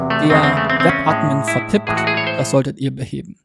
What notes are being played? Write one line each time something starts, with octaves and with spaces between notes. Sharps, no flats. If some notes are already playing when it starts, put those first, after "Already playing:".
Already playing: E2 C3 F#3
A3
E2 C#3 G#3 C4
C4
A3
C4
C4
C#4
A2 G#3
E4
A2 E3 G#3 G#4
F#4
G#4
C#5
C5